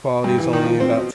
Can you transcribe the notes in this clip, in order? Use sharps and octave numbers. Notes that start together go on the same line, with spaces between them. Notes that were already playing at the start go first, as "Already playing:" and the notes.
G2
E3
D#3
F3
C4
B2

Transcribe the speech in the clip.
quality is only about